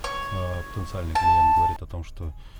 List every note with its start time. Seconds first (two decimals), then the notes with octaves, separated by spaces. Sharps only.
0.04 C#5
1.15 A5